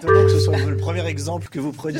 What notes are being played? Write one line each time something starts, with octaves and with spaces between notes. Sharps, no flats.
G2 G4 A4 D6 G6 A6